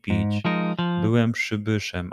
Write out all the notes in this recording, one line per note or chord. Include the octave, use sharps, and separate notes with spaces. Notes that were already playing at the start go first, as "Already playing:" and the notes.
G#2
F3 G#3 D#4 A#4
F3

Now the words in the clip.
pić Byłem przybyszem,